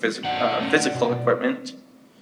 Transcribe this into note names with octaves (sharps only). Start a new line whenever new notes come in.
B2 D5 F#5
A3 C#4
B2